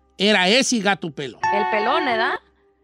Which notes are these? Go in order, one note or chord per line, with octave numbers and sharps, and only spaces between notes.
F#4 A5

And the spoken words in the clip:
era ese gato pelón. El pelón, ¿verdad?